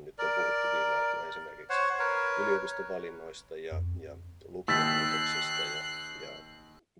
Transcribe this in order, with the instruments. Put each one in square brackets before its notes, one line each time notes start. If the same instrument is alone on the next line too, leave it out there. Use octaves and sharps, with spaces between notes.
[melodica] A#4 D5
C5 C#5 F#5
A#4 B4 C#5
[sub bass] F2
[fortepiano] D#2 [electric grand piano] E6 A6 B6 [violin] F#6 C7